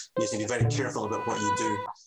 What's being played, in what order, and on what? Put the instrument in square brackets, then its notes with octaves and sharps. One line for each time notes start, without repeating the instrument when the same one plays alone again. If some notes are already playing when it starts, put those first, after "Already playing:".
[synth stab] C5
A#2 D3
[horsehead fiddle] B4
[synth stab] F#6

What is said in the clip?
You just need to be very careful about what you do.